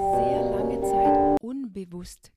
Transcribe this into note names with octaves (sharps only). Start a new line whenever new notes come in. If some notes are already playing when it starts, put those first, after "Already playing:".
Already playing: G3
B2
A#3
C#4
G3
D3